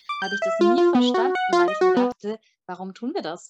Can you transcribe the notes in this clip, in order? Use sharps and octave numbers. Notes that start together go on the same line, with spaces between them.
D6
G6
E5
F4
F4
B3
F#4
F#5
F4
D#5
F#4
B3